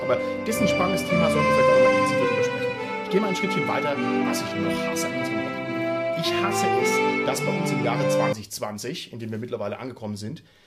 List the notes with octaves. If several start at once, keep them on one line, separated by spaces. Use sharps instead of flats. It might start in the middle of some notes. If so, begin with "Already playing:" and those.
Already playing: G2 E3 B3 D4 C5
E2 C3 G3 B3 D4 D5
F2 D3 A3 D5
C5
D3 G3 C4
B2 A3 C4 B4
C3 G3 D4 A4
A4
B2 G3 D4
B2 G3 B3 D4 G4
E4
G2 E3 B3
C3 G3 C4
B2 G3 C4 E4
A2 E3 A3 F4
G4
C3 G3 B3 D4 A4
D3 G3 D4 A4
A4
D3 G3 D4 C5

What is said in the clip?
Aber das ist ein spannendes Thema, sollte man vielleicht auch nochmal intensiver drüber sprechen. Ich gehe mal ein Schrittchen weiter, was ich noch hasse an unserem Hobby. Ich hasse es, dass bei uns im Jahre 2020, in dem wir mittlerweile angekommen sind,